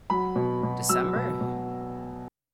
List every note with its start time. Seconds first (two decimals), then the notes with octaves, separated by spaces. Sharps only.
0.10 F#3 B5
0.36 B2
0.63 B2
0.89 F#3 E6
1.16 B2
1.41 B2